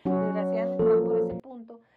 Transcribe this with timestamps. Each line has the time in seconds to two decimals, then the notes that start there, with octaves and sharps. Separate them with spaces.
0.05 F#3 C#4 F#4
0.79 F3 A#3 A4